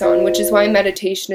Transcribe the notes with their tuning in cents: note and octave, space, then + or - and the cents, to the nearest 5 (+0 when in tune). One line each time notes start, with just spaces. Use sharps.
F4 +0 C5 -35 D#5 +0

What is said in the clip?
on, which is why meditation